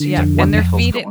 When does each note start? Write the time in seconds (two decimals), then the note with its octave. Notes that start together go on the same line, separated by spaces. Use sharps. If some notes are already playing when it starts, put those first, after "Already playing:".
Already playing: D3
0.17 F2
0.54 F2